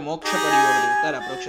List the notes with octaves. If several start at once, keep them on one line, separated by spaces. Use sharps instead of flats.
D#4 G4 G#4 A#6
G#5
F#4 A6